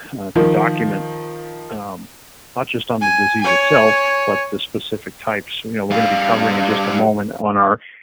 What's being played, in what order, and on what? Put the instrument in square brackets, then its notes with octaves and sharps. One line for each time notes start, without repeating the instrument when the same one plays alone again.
[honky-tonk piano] D#3 F3
[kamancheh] G#5
C#5 G#5
[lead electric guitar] G3 F5